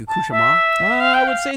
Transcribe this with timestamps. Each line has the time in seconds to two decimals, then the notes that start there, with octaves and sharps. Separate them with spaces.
0.08 A5
0.31 E5
1.00 F5
1.14 G5
1.27 F5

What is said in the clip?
accoutrement. Uh, I would say